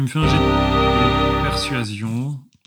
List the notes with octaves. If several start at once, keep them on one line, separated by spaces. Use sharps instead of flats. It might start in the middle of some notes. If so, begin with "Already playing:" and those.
B1 G2 C3 E3 D4 G4 A#4 D#6